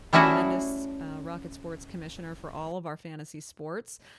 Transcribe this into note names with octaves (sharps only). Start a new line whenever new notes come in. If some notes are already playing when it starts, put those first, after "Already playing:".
G3 A3 C#4 E4 F#4 G#4